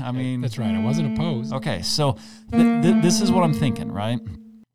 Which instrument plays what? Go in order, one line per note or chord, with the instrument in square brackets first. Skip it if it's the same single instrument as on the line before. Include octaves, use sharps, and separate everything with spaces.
[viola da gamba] A3
A#3
A3
A#3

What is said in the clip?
I mean, That's right. I wasn't opposed. Okay, so th- th- this is what I'm thinking, right?